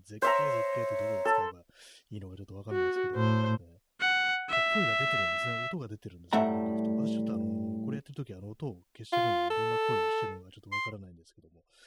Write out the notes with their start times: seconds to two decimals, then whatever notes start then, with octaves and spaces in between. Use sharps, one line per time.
0.22 C5 C#5 E5 A#5
1.25 A4
2.71 F#4
3.15 A2 C5
4.01 F#5
4.50 E5
6.33 A2 G3 A3 E5 F#5 A#5
9.13 F4
9.50 A4
10.72 C6